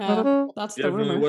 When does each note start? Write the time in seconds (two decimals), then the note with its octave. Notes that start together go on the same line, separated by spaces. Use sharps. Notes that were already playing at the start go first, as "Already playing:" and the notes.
0.07 G#3
0.16 A3
0.24 C#4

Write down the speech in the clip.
Yeah, that's the definitely rumor.